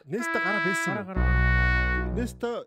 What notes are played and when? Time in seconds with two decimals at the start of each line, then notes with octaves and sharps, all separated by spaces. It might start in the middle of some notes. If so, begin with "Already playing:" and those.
0.20 E4
1.16 B1 F#4